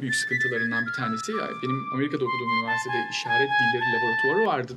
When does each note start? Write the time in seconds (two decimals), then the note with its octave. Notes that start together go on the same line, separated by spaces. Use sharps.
0.09 A6
0.31 B6
0.39 A6
0.56 G#6
0.71 G#6
0.86 F6
1.01 E6
1.33 D6
2.26 C6
2.46 C6
2.67 A5
2.88 G#5
3.25 A5
3.28 G#5
3.49 G#5
3.80 A5